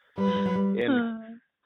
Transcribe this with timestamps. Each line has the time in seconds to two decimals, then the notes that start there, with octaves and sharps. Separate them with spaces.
0.18 G3 B4
0.27 F#3
0.36 G3
0.46 F#3
0.55 G3